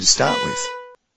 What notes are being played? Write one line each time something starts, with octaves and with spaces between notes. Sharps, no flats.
B4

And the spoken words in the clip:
to start with.